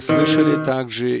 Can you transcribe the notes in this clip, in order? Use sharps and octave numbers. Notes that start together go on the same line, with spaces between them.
D#3